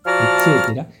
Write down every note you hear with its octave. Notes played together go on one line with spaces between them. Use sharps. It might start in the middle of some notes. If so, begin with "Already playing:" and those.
F3 F#4 D5 A5 A#5 F6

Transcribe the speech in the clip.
etc.